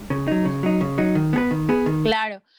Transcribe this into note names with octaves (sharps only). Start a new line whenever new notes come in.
C#3
F#3 D#4
C#3
F#3 D#4
C#3
F#3 D#4
D#3
B3 G#4 B4
D#3
B3 G#4 B4
D#3